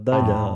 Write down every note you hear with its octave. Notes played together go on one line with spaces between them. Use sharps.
A2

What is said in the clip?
daļa